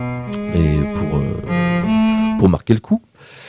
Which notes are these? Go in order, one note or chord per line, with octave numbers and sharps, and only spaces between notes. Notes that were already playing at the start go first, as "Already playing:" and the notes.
Already playing: B2
G#3
F3
A3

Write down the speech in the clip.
et pour, pour marquer le coup